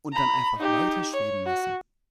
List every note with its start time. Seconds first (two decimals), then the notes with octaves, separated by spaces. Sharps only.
0.13 A#5 B5
0.57 D#4 G4
1.13 C#5
1.46 F#4